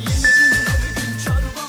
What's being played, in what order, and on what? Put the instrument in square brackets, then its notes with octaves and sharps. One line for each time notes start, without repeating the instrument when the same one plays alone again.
[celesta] A6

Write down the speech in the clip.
Yenir mi her gün çorba